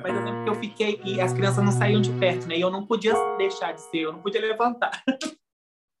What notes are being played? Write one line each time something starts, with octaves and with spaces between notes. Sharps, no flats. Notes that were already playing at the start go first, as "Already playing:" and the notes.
A#2
B2 F#4
G#4 A#4 F5 F#5 C#6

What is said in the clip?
Mas eu lembro que eu fiquei e as crianças não saíam de perto, né? E eu não podia deixar de ser, eu não podia levantar.